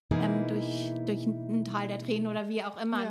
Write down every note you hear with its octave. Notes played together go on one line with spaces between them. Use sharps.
B2 E3 A#3 D#4 E4 G#4